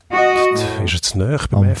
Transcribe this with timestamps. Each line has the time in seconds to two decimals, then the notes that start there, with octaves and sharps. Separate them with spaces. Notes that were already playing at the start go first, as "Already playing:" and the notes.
0.13 F#4 D#5
0.54 A2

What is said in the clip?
dort ist er zu nahe beim Am FCB.